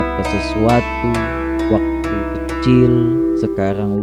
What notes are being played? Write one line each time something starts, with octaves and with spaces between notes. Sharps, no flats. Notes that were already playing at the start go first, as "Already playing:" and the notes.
Already playing: B3 E4
D#4
A3 E4
E3
D#4
E3
E3